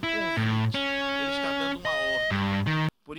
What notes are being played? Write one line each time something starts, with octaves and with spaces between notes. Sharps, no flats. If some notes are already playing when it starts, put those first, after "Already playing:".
E4
A2
C#4
D#5
G2
D#3